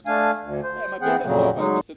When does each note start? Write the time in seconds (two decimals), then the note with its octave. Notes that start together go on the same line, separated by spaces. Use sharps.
0.06 A3 D4 F5 G#5
0.42 D2
0.63 C5
1.01 E3 B3 C4 G#4 F#5 G5
1.23 F2 A#2 C#3 F#3
1.57 F#3 G#3 D#4